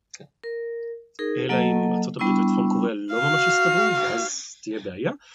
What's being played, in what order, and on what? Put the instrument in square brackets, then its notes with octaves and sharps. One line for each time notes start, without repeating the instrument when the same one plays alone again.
[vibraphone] A#4
D#4 G#4 A#4
F#3 A#3 A4 D#5 A5
G3 B3 D4 E4 C#6
[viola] F#4 F5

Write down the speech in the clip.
כן. אלא אם ארה"ב וצפון קוריאה לא ממש יסתדרו, ואז תהיה בעיה,